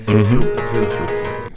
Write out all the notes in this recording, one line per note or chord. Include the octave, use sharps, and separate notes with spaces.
G#3 C#5
A#2
G#3
A#2 C#4
G#3
A#3
A#2
G#3 B3
A#2